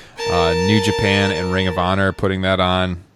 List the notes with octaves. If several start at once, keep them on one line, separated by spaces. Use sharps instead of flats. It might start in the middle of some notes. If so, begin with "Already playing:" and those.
A#4 A5